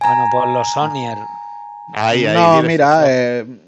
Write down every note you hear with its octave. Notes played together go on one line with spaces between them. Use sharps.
G#5 A#5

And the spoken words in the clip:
Bueno, pues los Sonyer. Ahí, ahí, no, mira, eh,